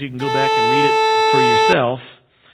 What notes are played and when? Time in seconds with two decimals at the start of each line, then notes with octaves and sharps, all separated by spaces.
0.25 A4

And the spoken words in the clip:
You can go back and read it for yourself.